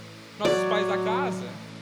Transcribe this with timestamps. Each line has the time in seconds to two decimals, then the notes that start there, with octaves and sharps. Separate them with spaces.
0.45 F#3 D5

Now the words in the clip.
nossos pais da casa,